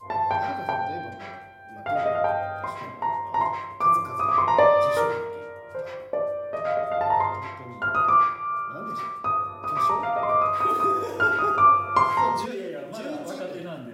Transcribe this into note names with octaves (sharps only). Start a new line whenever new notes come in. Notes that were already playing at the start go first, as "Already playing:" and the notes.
Already playing: C6
A5
G5
G5
F5
D#5
D#5
F5
G5
C6
A#5
A#5
C6
D6
D#6
D6
C6
A#5
D5
A#4
C5
D5
D#5
F5
D#5
F5
A5
A#5
C6
F6
D#6
D6
D#6
D#6
D6
A#5
F5
D#5
C6
D6
D#6
D#6
D#6
F6
D#6
D6
C6
A#5